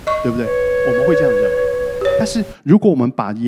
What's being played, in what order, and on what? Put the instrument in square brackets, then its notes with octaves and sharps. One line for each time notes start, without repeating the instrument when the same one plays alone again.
[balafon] D#5 C#6
[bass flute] B4 [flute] C#5
[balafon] G4 C#5